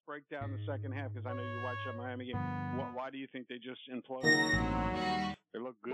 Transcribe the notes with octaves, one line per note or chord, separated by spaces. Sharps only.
G#2
C#5
G2 D3 F3 B3
C#2 D#3 F#3 A#3 D#4 A#6
A1 G2 C4
D#2 G3 F#4